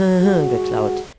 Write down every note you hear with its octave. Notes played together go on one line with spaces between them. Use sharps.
G#3 F#4 G#4